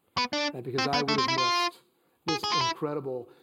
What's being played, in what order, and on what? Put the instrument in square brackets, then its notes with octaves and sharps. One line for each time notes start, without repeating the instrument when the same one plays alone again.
[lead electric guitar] B3
D4
C4
B3
A3
C4
E4
F4
G#4
G#4
F4
E4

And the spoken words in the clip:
Right? Because I would have missed this incredible